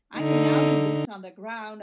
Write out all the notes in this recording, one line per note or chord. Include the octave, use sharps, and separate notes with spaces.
D3 D#4